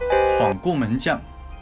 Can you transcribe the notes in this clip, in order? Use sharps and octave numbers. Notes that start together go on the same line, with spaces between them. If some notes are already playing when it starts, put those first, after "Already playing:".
Already playing: B4
G4 C5 D#5 G#5